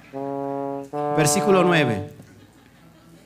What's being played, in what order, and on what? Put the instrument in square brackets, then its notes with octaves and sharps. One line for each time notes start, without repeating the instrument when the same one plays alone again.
[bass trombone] C#3
D3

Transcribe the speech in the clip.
Versículo 9.